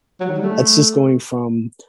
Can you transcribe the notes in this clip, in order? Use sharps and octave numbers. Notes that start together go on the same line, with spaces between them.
F#3
D#3
G3
A3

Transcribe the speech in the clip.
that's just going from